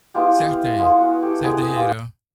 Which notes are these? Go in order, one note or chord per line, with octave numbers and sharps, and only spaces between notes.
G#3 B3 E4 F4 G4
G#3 B3 E4 F4
F#4
G4 A4
G#3 B3 E4 F#4 G#4
F4 G4